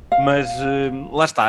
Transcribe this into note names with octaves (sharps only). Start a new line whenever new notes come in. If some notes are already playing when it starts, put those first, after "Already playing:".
F5